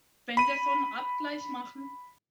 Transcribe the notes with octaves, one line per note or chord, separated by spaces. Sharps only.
B5 D#7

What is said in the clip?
wenn wir so einen Abgleich machen,